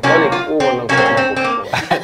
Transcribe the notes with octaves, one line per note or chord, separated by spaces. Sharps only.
C3 F#3 A#3 C#4
F4
C4
C3 F#3 A#3 C#4
C4
C#4
C4
C4
A#3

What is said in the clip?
Palik, ó, mondom, csak ne fussunk.